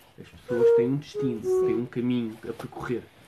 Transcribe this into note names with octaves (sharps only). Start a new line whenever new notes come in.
B4
A#4
G#4
F#4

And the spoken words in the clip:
as pessoas têm um destino, Sim. têm um caminho a percorrer.